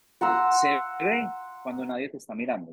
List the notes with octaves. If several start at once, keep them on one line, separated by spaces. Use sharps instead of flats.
F#5 A#5 C6 E6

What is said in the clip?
se ve cuando nadie te está mirando.